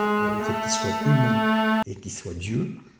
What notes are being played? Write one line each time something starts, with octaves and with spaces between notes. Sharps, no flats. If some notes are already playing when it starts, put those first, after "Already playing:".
Already playing: G#3
A3
A3